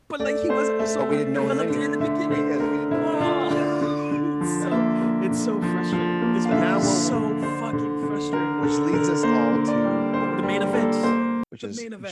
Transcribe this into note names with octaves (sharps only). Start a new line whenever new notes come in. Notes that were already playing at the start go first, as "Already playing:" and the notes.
A3 D5
A3 C5
A3 E5
A3
A3
D3
D3 E5
D3 C5
A3 A#4
D3 E4
D3 F4
D3 D5
D3
D3
F3
A#3 E5
A#3
D3
F3
F3
A#3
F5
D3 E5
D3
D3
D3 C5
D3
D3
D3 A#4
D3 A4
D3 A#4
A#3 C5
D3
D5
G3
D3 C5
G3 A#4
A#3 A4
A#3 C5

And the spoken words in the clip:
But like he was so but we didn't know him anyway. in the beginning. We, yeah, we didn't know Oh, him. Exactly. it's so it's so frustrating. This So book now is what- so fucking frustrating. Which leads us all to what we The main event. for, which The is main event.